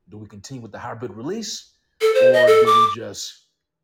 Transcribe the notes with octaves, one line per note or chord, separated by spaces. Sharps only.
A4
C5
D#5
A4
D6